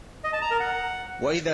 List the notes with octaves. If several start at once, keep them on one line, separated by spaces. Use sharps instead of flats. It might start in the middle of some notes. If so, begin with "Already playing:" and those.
D#5
A5
A#5
A#4
F#5